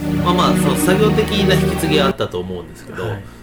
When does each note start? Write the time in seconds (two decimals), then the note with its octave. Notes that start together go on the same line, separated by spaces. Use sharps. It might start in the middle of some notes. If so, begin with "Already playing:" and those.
Already playing: D#2 D#3 F#3 D4
0.28 D#4
0.69 D#2 D#3 F#3 F#4
1.11 G4
1.52 D#2 D3 F#3 G4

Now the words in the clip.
い、まあまあその作業的な引き継ぎはあったと思うんですけど、はい。